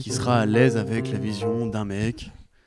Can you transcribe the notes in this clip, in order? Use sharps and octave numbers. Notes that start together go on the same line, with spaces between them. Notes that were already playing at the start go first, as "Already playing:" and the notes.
C3 F#4
A#4 F5 A#5
C3 F#4
G#2
A#4 F5 G#5 C6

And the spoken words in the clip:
qui sera à l'aise avec la vision d'un mec.